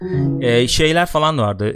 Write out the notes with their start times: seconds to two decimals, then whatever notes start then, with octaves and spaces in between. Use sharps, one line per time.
0.01 F#3
0.13 C#3
0.25 E3